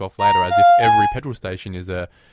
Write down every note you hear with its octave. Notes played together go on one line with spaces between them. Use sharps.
A#5
F5
G#5